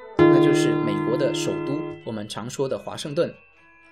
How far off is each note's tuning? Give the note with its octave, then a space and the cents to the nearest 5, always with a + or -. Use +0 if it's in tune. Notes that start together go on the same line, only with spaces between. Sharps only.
D#3 -35 F4 -35 G#4 +15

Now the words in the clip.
那就是美国的首都，我们常说的华盛顿。